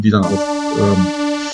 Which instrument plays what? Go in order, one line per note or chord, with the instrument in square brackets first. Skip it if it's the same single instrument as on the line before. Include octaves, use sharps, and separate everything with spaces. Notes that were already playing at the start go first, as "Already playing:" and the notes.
[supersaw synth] D4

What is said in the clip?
die dann auch ähm,